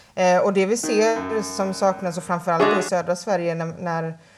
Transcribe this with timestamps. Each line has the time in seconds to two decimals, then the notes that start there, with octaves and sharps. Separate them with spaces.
0.84 D#3
1.16 F#2
2.60 G#3 D4 F#4 G#4 C#5 E5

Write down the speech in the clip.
Eh, och det vi ser som saknas, och framförallt då i södra Sverige när, när,